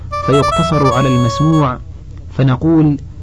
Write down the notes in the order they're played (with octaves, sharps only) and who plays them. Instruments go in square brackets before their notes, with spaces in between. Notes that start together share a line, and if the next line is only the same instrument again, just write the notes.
[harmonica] D5
D5
E5
D5
E5
D5
D5
C#5
C#5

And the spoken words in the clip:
فيقتصر على المسموع فنقول